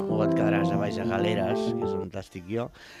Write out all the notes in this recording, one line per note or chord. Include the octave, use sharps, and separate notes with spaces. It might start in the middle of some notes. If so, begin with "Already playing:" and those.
Already playing: G3
E3
C4 E4
E3
F3 F4
A#2
A3
A#2
F3
A#2
A3 G4
A#2
G3 A4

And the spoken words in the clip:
o et quedaràs a baix a galeres, que és on estic jo,